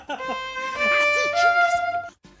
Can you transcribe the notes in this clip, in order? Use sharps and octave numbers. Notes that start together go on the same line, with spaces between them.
C5
D5
F5